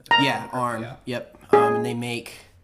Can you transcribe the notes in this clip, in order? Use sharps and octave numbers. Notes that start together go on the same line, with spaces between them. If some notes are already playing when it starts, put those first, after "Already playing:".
A#5
G#4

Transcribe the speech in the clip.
Yeah. ARM. Yeah. Yep. Um, and they make